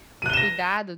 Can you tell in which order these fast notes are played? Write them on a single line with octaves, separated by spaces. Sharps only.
D#7 F#6 G7 E7 A#6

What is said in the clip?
o cuidado.